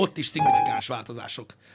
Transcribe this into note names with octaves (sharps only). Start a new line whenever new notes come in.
G#5
G5
G#5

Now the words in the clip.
ott is szignifikáns változások